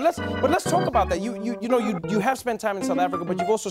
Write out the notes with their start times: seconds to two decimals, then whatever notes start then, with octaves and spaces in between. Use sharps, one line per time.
0.17 F#2 G#3 A#3 D4 B4 B5
0.66 C#3 E3 G3 B3 F#4 G6
0.93 D2 F#4 G#5
1.16 G3
1.70 B3 C4 G#4
2.04 E3 A#4
2.81 C4
2.95 C#4
3.13 D6
3.27 F#3
3.39 F5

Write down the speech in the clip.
Let's, but let's talk about that. You, you, you know, you, you have spent time in South Africa, but you've also